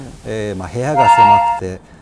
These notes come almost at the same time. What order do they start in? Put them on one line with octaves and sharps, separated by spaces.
F5 A#5 A5